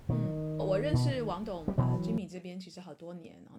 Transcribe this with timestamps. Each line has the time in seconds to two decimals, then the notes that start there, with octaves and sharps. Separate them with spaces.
0.09 B2 D#3
0.93 B2
1.68 G3
1.78 B2 E3 F#3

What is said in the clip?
嗯，我认识王董，呃，Jimmy 这边其实好多年了。